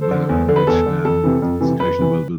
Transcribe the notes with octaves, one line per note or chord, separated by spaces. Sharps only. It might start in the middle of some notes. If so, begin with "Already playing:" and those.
Already playing: A4 C5
D3
E2
D3
B4
E2 A4
D3
F2 A4
C3 E3
F2
C3 E3
F2 B4
C3 E3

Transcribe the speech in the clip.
whether in which um, situation the world will